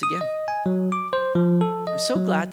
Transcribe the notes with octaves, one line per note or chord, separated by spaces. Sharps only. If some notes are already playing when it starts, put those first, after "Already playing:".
D#6
D#5
G#5
F#3
D6
C5
F3
A4
D#5
F#3